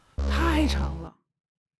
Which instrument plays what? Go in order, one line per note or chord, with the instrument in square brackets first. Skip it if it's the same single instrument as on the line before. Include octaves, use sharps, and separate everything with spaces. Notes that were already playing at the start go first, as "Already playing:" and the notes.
[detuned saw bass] C#2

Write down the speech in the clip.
太长了。